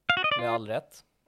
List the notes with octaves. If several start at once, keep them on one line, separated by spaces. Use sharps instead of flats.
F5
F#4
D#5
D5
F4